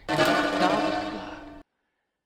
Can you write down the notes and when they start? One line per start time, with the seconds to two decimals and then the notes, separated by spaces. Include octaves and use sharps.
0.09 G2
0.18 G#2
0.27 F#2
0.35 G2
0.43 G#2
0.53 F#2
0.60 G2
0.70 F#2
0.77 G2